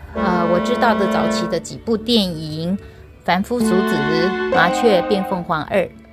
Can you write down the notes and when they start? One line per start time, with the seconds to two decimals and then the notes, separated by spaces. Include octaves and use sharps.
0.15 F2 A#2 G3 A3
3.60 A3 F#4 A5 C6
4.52 C4 D#4 C5 F#5 G5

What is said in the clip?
呃，我知道的早期的几部电影，《凡夫俗子》、《麻雀变凤凰二》，